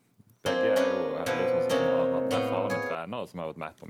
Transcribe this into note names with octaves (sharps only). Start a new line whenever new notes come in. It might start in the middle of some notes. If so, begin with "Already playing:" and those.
A#3 C4 D4 D#4 G#4
C#4 D4 A#4 B4
B2 F3 E4 B4
C3 A#3 C#4 D#4 A#4
A2 B3 F5 G5
G#4 C#5